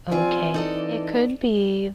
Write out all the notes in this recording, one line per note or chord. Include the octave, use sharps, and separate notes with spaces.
F3 C4 F4 D5 G#5
E3 D#4 A4 D5 D#5 F#5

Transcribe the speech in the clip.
okay. It could be